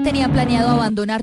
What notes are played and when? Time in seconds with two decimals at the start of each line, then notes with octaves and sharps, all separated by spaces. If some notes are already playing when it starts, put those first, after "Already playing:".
Already playing: C#4
0.09 E1
0.28 D2 D3
0.45 E1 B3
0.65 D2 D3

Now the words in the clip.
tenían planeado abandonar